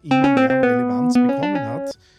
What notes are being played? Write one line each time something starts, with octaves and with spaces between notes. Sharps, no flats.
C4
C#4
C4
C4
B3
B3
C#4
D4
C#4